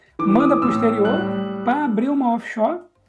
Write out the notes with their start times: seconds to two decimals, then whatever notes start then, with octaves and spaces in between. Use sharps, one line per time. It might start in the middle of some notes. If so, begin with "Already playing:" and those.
0.19 E3 D6
0.40 D#6
0.62 A2 E6
1.04 G3 F#6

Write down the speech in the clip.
manda para o exterior para abrir uma offshore